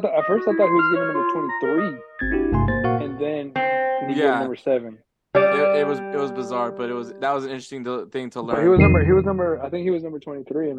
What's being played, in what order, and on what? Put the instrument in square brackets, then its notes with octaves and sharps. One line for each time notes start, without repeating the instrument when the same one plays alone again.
[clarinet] D#5
F#4
E4
C6
F6
C#5
F4
F4
A#5
A#4
D#5
[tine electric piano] G#1 C4 G#6 A6
D4 E4 F#4 G4
G#1 G2 C3 A3 G#5 C6
A#3 C5 A6
A#2 F#4 A#4 F5 F#5 C#6
[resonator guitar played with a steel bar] C4
G3 D5
[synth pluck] C2 F2 D#3 C7 D#7